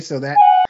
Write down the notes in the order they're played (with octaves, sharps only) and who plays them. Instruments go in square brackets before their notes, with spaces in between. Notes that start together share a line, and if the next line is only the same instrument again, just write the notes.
[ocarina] G#5
F#5